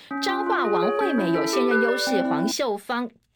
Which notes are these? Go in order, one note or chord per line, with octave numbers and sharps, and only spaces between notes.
C#4
F4
F4
G#4
C#5
C#4
E4
A4
G4
B4
D5
C4
E4